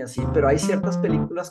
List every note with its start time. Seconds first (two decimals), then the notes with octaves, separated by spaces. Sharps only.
0.18 D#2 C3
0.63 G3
0.83 F3
1.09 G1 D3 A3